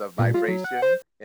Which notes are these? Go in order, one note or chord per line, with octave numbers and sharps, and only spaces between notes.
A#2
F4
F#3
F#5
C5